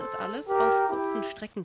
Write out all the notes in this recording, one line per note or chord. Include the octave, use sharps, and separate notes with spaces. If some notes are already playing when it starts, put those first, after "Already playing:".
Already playing: A4 C5
G4 A#4
E4 G4